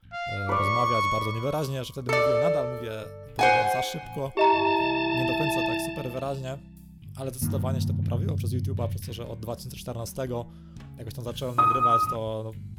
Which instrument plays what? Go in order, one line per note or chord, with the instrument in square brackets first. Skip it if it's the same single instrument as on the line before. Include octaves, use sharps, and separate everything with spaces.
[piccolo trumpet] F5
[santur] B4 D5 [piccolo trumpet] C#6
[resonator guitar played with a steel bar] A4 D5
C5 F#5 G#5
[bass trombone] E4 [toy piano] G4 D#5 A#5 [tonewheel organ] A5
[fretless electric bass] F1 G2 D#3 A#3
[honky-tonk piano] D#6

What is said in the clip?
e, rozmawiać bardzo niewyraźnie, że wtedy mówiłem, nadal mówię podobno za szybko, nie do końca tak super wyraźnie, ale zdecydowanie się to poprawiło przez YouTube'a, przez to, że od 2014 jakoś tam zacząłem nagrywać, to